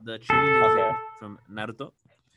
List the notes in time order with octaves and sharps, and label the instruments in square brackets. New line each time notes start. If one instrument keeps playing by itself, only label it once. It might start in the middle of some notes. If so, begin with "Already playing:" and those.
[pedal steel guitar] A4